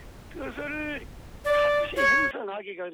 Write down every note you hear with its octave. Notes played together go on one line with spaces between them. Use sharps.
D5
C#5